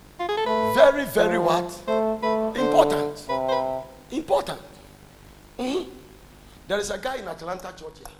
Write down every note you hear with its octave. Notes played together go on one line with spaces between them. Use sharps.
F4
G#4
A4
A3 B4
F3
A3 C5
A3 B4
D3 C5
C3 B4
C5
B4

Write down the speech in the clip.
Very, very what? Important. Important. Mhm. There is a guy in Atlanta, Georgia,